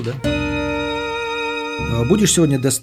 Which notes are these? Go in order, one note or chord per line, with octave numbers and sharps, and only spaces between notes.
C2 F2 B2 D4 A#4 D#6
D2 B2